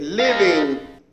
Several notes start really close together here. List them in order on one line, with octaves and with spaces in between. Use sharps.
F5 D#5 A#4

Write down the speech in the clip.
living